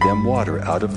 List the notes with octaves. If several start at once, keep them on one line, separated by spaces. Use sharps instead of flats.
B5